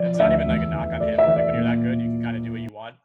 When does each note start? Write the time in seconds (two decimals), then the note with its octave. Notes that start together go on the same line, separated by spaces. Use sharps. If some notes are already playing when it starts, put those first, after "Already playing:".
Already playing: F3 D5
0.14 D5
0.19 D2 E5
0.46 E2
0.73 E3
1.00 A3 D5
1.18 E5
1.27 E3
1.36 D5
1.54 A#2